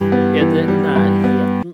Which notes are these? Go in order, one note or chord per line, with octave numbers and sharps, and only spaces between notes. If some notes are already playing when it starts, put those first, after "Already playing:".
Already playing: G2 E3 G3
B3
E3
G3
G2
B3